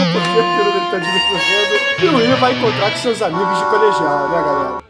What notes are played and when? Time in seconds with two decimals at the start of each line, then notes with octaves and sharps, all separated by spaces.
0.15 F4
1.04 A#5
1.37 C#5
1.99 E3
2.17 D5
2.31 B2
2.66 C3
2.80 E4
3.32 G3 D4 F#4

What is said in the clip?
Porque o peru dele tá diminuindo. Piuí vai encontrar com seus amigos de colegial, né, galera?